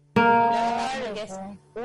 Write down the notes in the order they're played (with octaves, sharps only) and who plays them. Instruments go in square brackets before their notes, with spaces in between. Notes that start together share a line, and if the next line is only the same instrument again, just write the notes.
[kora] A#3